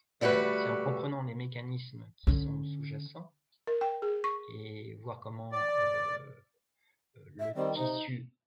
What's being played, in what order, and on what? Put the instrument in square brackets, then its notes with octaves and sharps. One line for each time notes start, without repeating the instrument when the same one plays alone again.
[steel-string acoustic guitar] D3 G3 A3 F#4 B4
[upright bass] D3 C#4
[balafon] A#4
G5
G#4
C#6
[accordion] D5
[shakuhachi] E5
[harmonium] D#3 G3 [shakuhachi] C4
[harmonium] C3 [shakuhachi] D#4